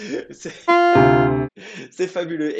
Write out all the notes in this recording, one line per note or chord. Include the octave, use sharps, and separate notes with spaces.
F4
D2 C3